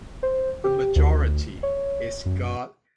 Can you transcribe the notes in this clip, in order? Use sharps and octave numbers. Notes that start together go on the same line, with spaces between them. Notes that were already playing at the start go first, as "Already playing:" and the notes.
C5
G4
D2
C#5
F#2